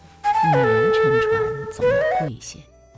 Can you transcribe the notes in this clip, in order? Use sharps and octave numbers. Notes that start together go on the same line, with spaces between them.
G#5
A5
G#5
B4
A4
B4
C#5
D#5
F#5